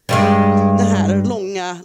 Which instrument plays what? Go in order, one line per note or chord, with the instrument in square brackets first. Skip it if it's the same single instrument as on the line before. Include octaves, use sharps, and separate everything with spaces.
[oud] G2 G3 G#3